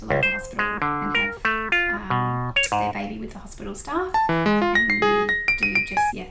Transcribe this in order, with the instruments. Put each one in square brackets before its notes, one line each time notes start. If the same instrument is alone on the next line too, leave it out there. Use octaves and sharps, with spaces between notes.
[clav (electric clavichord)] C#2
C5
G#3
D3
A#4
A3
F4
B2
C#5
G#2
[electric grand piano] A5
E3
G#3
F4
A#6
C7
G#4
A#6
D7
D#7
D7
G#5